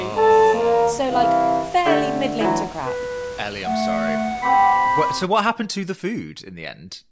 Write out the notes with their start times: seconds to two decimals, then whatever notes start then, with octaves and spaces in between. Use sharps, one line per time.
0.17 A4 A5
0.55 A#3
1.10 C2 E3 F5
1.86 D3 A3 G4 A4
2.41 E3 F#3
2.86 B4
3.64 A3 F#5
4.42 C4 G4 C5 B5